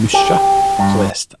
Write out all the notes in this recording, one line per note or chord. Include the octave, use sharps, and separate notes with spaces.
G4
G2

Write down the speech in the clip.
Mysja som var gjest.